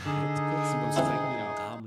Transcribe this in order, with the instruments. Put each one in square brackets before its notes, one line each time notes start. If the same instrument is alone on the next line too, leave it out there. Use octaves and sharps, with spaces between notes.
[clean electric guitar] D3 [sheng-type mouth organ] D#4 G#4
[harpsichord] E3 C4 E4